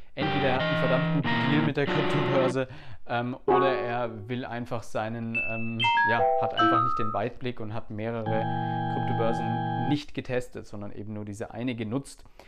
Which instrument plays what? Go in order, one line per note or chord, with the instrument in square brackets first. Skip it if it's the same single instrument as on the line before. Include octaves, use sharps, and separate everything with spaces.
[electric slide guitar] F#2 G4
E3 D#5
A#2 E3 A#3 A#5
F#3 D4 F4 F#4
[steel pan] F#4 G#4
[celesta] E7
A#5 C7 E7 G7
A#5 G#6
B4 E5 G5
E4 F5 E6 G6 F#7
D#6 E6
[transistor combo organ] A#2 E3 G5 G#5